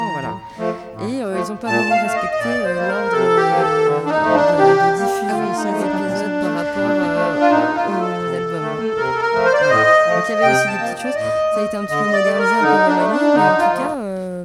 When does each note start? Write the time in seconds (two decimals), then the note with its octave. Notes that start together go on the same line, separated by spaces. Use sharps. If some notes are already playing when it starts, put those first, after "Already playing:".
Already playing: A#5
0.20 A2
0.57 F3 A3
0.93 A2
1.30 F3 A3
1.67 A#2 A5
1.91 F5
2.03 A3 F5
2.15 D#5
2.31 D#5
2.39 A#2 D5
2.64 C5
2.76 G3 A#3
2.88 A#4
3.12 C3 A4
3.37 G4
3.49 F3 A#3
3.61 A4
3.85 D3
4.05 D4
4.10 D#4
4.22 F3 A3
4.35 D4
4.59 C3 G4
4.95 G3 A#3
5.31 D3 F4
5.56 D#4
5.68 F3 A3
5.81 D4
6.04 A#2
6.41 A3
6.77 A#2
7.14 F3 A3
7.41 F4
7.50 A#2 D#4
7.75 F4
7.87 A3
8.00 A4
8.24 C3
8.60 D#3 A3
8.97 C3 A#4
9.15 A4
9.21 A#4
9.33 F3 A3
9.45 C5
9.53 D5
9.61 C5
9.70 A2 D#5
10.06 F3 A3
10.43 C3 G5
10.67 A5
10.79 F3 A#3
11.04 D5
11.15 A2 D#5
11.52 A3
11.89 D3 D#5
12.13 D5
12.25 A3
12.38 A#4
12.62 D3 D#4
12.87 D4
12.98 A3
13.10 D4
13.35 D3 D#4
13.59 F4
13.72 F3 A3